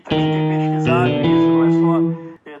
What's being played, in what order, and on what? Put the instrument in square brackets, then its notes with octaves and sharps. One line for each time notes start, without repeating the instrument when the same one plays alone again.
[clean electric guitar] D#3
B2
D3
E3